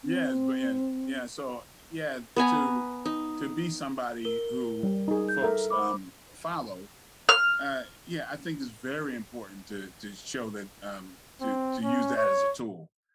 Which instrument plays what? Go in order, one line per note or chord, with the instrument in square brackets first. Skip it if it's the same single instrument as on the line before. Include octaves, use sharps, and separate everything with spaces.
[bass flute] C4
[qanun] B3 B4 G#5 A#5
D#4
[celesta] A#4 G7
[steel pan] G3
D#4 G#4
[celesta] G6
[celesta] A4 [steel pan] A#4 E5
[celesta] C5 B5 D6
[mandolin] F6
[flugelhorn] C4
C#4
C#5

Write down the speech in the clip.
Yes but yeah yeah so yeah to to be somebody who folks um follow uh, yeah, I think it's very important to to show that um, to to use that as a tool,